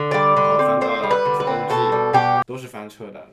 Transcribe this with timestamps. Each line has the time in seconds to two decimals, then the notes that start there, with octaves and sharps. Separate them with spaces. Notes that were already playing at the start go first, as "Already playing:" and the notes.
Already playing: D3
0.11 G3 D5
0.37 D3
0.59 C4
0.81 D3 C5
1.03 G3
1.11 B4
1.25 D3
1.40 B4
1.47 C4
1.70 B2 A4
1.92 G3
2.13 B2 G4